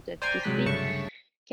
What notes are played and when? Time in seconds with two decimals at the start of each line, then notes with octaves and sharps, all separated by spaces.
0.22 C5 D5 G5 G#5 A#5 C6
0.43 C3 F#3 G#3 F#6 B6
0.66 G2 C#3 A3 A5 C#6